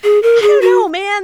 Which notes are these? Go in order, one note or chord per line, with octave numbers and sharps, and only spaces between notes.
G#4
A#4
G#4
F#4